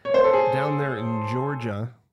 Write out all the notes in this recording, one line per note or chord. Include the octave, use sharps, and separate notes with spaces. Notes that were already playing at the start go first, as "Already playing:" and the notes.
C#5
C5
A4
G#4